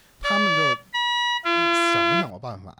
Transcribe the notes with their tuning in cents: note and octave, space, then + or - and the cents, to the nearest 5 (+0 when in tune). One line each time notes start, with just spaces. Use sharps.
D5 -40
B5 -40
F4 -45